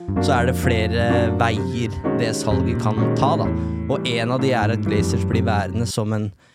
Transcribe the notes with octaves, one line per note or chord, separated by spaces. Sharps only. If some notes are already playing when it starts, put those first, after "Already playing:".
Already playing: F3
G2
F#2 A#3 D4 F#4
F2
F2 F3
G2
F#2 A#3 D4 F#4
C3
D#3 G#3 C#4 F#4
F2 C3
A#2
A#2 D#3 G#3 C#4 F#4
A2
E2 A2
E3 G3
A2
G#2
G2 E3 G3
F2
F#2
F#2 C3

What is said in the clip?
så er det flere veier det salget kan ta, da. Og en av de er at Glazers blir værende som en